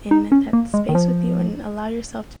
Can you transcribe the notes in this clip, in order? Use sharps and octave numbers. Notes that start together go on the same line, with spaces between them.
D#4
C#4
A#3
G#3
D#3
F3